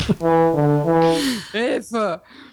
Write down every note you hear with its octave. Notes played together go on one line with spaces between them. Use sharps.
E3
D3
E3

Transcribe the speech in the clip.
Hilfe!